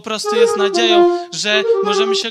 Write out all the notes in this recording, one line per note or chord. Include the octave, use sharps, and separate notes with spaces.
G#4
A#4
G#4
G4
F4
F4
G4
A#4
G4
G#4
G4
G4